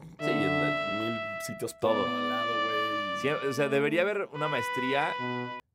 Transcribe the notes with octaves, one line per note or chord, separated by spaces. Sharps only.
D3 E5
B3 D5
A3
B4
B2